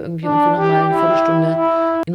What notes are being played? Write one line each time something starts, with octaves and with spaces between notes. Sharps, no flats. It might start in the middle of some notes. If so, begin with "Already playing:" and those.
D4
G4
E4
E4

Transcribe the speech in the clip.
irgendwie und will noch mal eine Viertelstunde in